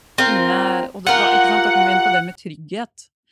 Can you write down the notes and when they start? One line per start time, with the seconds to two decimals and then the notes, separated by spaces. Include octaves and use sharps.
0.18 C4 F4 A#4
1.07 F4 G4 A#4 F#5